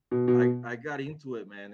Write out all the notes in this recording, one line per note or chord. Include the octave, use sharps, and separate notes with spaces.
B2
B2